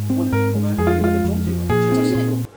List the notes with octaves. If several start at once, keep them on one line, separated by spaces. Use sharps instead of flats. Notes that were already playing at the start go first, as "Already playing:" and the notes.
Already playing: G#2
C4
G#2 A#4
G#3
F2 G#4
F4
G#3 F4
F2
F3
A#2 G#4
C4
A#2